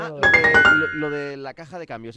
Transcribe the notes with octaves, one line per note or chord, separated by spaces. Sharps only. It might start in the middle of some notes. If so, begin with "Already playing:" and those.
G#6
C7
A#6
F#6
F6